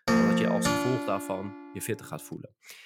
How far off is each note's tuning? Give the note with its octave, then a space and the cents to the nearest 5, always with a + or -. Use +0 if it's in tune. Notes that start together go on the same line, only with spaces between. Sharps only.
F3 +5 A#3 -40
D4 -35 F4 -10